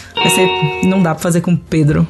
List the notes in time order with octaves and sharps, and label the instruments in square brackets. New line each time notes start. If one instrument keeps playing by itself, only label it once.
[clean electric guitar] F#4 A#4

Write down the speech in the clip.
Vai ser. Não dá pra fazer com Pedro.